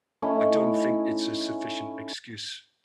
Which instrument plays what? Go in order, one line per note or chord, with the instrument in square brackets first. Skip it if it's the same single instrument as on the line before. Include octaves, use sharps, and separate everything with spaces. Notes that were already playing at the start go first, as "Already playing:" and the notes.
[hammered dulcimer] A3 C#4 D#4 E4